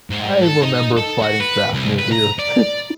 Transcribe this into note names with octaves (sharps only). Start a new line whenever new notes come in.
G#2
A4
D#4
A4
F#4
B4
C2
B4
A#5
D5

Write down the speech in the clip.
I remember fighting Fafnir here.